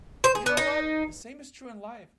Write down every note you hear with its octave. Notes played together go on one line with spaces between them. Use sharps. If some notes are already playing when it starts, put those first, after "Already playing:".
C5
G#4
B3
D#4